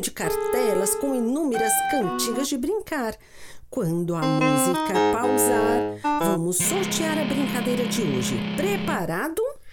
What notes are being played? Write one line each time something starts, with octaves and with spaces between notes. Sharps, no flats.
G#4 A4
G5
B3 F#4
C4
C4
D#4
G#2
G#2
D4
E3
F3 G#3